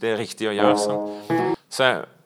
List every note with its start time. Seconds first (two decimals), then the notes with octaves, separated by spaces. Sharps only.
0.59 G#2
1.30 E3
1.39 F#3